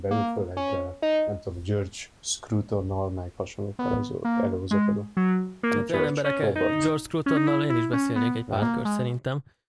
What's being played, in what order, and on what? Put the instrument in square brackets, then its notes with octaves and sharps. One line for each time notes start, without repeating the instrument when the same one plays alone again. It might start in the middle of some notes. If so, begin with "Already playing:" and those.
[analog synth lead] A#3
C#4
D#4
B3
A#3
G#3
F#3
A#3
B3
C#4
D#4
C#4
D#4
E4
E4
C#4
B3
A#3
G#3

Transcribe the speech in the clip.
belül, főleg eh, nem tudom, George Scrutonnal, meg hasonlókkal előhozok Hát olyan emberek, Robert. George Scrutonnal én is beszélnék egy pár kört szerintem.